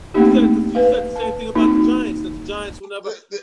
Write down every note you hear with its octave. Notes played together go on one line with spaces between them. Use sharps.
A3 A#3 C4 D4 D#4 G4
B4 F5
A5
A#3 C4 D#4 F#4